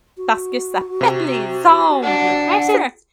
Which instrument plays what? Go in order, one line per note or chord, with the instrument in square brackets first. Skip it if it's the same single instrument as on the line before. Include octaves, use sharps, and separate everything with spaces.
[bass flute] F#4
[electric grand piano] C3
[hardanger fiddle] D4 [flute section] F#5